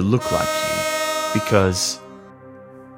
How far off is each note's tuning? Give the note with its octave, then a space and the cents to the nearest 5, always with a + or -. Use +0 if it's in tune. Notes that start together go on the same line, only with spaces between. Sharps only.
D#4 +0 D#5 +35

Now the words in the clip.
look like you. Because